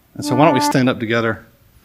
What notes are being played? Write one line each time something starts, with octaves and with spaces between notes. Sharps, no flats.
D4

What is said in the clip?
And so why don't we stand up together?